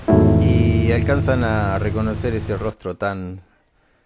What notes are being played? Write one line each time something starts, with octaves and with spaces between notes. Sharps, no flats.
E2 G#2 D#3 F#3 A3 E4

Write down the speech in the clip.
y alcanzan a reconocer ese rostro tan